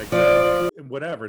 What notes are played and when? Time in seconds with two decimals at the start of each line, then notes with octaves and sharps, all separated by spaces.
0.12 F3 D5